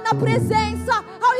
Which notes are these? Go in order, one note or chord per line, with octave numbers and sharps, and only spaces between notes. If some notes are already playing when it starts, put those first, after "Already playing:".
C#3
C3
A#2
F#2
E2